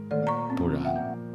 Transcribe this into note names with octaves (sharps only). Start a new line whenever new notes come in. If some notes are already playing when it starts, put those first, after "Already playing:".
D#3 A3 A4 D5
A#5 C#6
C4 C#4
E5 F#5 G5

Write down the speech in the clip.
不然